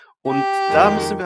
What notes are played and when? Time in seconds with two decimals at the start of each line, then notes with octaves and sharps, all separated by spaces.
0.27 G4
0.68 F2 D#3 G#3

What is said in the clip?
Und da müssen wir